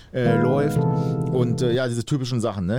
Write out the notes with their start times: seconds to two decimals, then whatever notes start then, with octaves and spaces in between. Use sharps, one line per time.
0.24 A#2 D#3 G#3 B3 B4 F5
0.76 C3 E3 A4